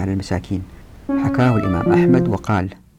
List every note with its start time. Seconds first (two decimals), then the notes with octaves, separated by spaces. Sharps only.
1.09 C#4
1.39 E5
1.64 D5
1.86 F3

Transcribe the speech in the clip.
على المساكين. حكاه الإمام أحمد وقال